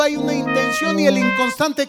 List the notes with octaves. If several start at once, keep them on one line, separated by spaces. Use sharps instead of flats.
D#3 A#3 C4
D#5
G3
C5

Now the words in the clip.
hay una intención y el inconstante